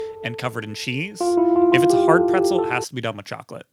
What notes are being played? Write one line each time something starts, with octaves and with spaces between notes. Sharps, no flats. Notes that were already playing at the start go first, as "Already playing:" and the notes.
Already playing: A4
F4
E4
F4
F4
G4
A4
G4
A4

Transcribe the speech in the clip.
and covered in cheese. If it's a hard pretzel, it has to be done with chocolate.